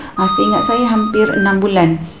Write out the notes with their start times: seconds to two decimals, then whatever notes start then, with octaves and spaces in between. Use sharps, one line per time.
0.17 D#6
0.94 D#6
1.13 F6
1.33 G6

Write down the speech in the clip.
Uh, seingat saya hampir 6 bulan.